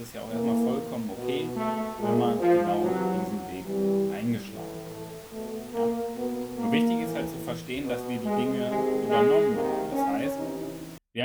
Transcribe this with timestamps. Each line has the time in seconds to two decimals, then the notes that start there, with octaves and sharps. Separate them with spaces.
0.30 A2 E3 A#3
1.14 B2
1.56 A3
1.97 A#2 G#3
2.39 F3
2.81 C3 E3 F#3
3.65 C3 E3 G3
4.48 A2 E3
4.91 A3
5.32 B2 A3
5.73 A#3
6.15 B2 B3
6.57 A#3
7.00 A2 E3
7.82 B2
8.25 G#3
8.66 C3 D#3 G#3
9.09 G#3
9.50 C3 D#3 A#3
9.92 C#4
10.34 C3 E3 D#4